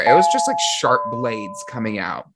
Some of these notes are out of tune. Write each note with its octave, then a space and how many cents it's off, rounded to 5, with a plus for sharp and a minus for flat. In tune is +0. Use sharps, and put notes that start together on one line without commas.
F5 -30 G#5 +40
D5 +0 B5 +40